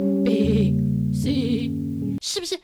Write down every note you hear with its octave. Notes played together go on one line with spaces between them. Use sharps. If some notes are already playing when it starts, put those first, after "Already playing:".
Already playing: G3 C#4 G4 C#5
E2 C#3 G3 A#3
G2 D#3 A#3 C#4 G#4
A#2 G3 C#4 G#4